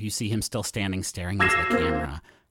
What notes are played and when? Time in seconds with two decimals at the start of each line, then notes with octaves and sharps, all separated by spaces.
1.40 D6 E6 G#6 A#6 C7 E7
1.70 A#3 C4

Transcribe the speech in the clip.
You see him still standing, staring into the camera.